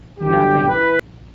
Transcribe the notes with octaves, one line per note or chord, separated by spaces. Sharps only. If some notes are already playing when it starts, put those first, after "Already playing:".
G1 F#2 D3 G4
E3 B4